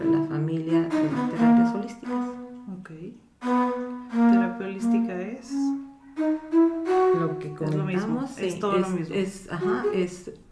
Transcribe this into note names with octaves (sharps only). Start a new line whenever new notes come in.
E4
E4
D#4
C#4
B3
A#3
B3
B3
A#3
A#3
C#4
D#4
E4
F#4
F#4
G#4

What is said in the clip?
de la familia de las terapias holísticas. Ok. ¿Terapia holística es? Lo que comentamos. Es, todo lo mismo. Es, ajá, es